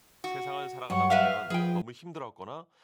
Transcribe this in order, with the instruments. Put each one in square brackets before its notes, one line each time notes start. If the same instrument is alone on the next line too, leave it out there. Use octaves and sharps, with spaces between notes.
[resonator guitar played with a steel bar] F#4
[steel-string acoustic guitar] G2 F#3 F#5 [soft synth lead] C#6
[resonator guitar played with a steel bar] B4 E5 F5 [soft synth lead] F6
[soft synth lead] F3 [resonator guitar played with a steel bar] G#4 G5 [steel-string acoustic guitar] B4